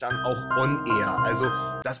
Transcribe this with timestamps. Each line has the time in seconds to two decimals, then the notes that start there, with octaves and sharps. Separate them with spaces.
0.10 C2 D#6 G6
0.37 C3
0.50 C6 F6
0.64 D#3
0.90 C4 C6 F6
1.17 C2 C6 F6
1.43 C3 D#6 G6